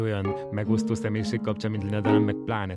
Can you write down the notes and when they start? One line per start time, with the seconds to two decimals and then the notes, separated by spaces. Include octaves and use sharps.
0.25 C#3 G4 G#5
0.64 D3 A3 A#3
1.17 D2 G#3 F5
1.74 C3 D#3
2.05 C4 D#4 G#4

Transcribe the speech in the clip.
olyan megosztó személyiség kapcsán, mint Lina Dunham, meg pláne.